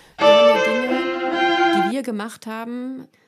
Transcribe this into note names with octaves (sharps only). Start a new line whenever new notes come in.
A4 D5
C5
C4 F4
F4 G5